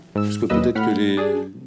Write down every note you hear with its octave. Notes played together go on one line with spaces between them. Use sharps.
G#2 E6
D#2 A#2 F#3 B4 D#5 E6
A2 F#5 B5 F6
D4 G#4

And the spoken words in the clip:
Parce que peut-être que les